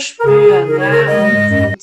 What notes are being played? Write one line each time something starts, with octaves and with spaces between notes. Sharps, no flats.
A#4
C#3 G#4
C#3
D#4 A#4
C#5
C#3 A#4
G#3 D#5
G#2
F#2